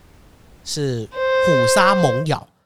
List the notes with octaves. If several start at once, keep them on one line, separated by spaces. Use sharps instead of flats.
C5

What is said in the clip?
是虎鲨猛咬，